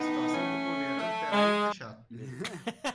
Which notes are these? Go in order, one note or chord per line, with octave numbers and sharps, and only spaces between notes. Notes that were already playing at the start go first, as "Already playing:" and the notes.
Already playing: A2 E3 B3 D#4
A3 C#4
A3
G#3